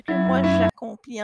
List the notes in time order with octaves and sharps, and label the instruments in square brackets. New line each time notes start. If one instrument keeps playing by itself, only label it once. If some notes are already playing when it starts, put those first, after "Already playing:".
[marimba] F#3 [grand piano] E4
[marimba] F#2
[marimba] C#4 [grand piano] E4